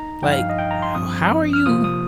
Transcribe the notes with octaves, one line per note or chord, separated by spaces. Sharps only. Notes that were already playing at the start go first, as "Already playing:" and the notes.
Already playing: D#4 A#5
G2 F3 D#4 G5
F5
D#5
G5
A#5
C6
G2 F3 C4 D#6
F6
C3 F3 A#3 F4 D#6
D#6